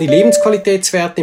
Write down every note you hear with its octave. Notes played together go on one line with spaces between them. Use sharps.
D5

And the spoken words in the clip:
die Lebensqualitätswerte